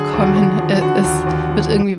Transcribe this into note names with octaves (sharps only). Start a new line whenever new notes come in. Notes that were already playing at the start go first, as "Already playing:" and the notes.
Already playing: D3 F#3 G#4
D#2
F#4
D#2
F3
D3 F#4
D#2
D#2
F3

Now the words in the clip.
kommen, äh, es wird irgendwie